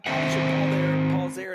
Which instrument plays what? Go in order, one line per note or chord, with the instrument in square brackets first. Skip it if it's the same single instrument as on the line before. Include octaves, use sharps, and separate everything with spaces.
[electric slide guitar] D#3 E3 C4 C5 E5 F#5